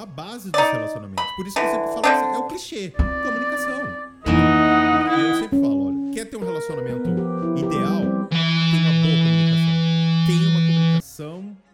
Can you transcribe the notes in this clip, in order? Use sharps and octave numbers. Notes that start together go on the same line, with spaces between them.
D#4 D5
B5
D3 E3
D3 C4 D4
C4 F4 D5
F2 E3 A#3 D#4 E4 D#5 F#5
E4 G5
C#4
A#4
B4
B3
F3
G4
E4
G4
G3
G3
C4
E3 E5